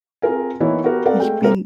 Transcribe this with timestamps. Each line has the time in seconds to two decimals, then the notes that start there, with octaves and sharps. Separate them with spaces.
0.22 C4 F4 G#4 A#4 G#5
0.60 E3 A#3 B3 D#4 E4 C#5
0.83 B3 F#4 G4 A#4
1.05 C4 A4 A#4 D5 F5 F#5
1.20 G#3 A3 G5
1.41 C3 A#3 G4 A4 A#4 C5